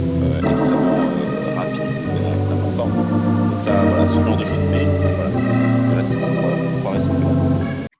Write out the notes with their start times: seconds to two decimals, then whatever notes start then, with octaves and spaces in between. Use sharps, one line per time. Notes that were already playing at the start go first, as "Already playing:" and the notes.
Already playing: F2 C3 E3
0.42 D3 F#3 A3 C4 D#4 E5
0.96 D#5
1.23 C3 D#3 G#3 D#5
2.04 G2 D3 F#3 B3
2.85 G#2 F3 A#3 D4
3.66 F#2 D#3 G3 A#3 D#4 D#5
4.42 D#5
4.48 F#2 D3 G3 E5
4.75 E5
5.02 D#5
5.29 A#2 G3 C4
5.37 E5
5.44 D#5
5.53 E5
6.10 C3 E3 G3 D#5
6.92 F#2 C#3 E3 A3 C4
7.61 C#5